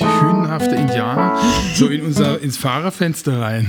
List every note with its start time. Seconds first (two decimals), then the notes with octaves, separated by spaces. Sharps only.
0.01 E3 G#3 A3 D#4 A4 D#5
0.60 B3
0.77 A3
0.88 B3
1.17 A3 C#4 E4
2.16 G#3
2.24 A3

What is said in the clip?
hünenhafte Indianer so in unser, ins Fahrerfenster rein.